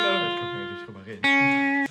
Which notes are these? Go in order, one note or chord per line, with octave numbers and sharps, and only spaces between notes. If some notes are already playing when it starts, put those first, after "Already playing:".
Already playing: F4
C#4